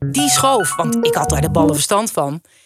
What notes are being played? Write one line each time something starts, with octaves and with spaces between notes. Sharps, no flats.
C#3
F#5
E6
F#6
C#6
A#3
A#4
F#5
D2
G2
D4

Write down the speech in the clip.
Die schoof, want ik had daar de ballen verstand van.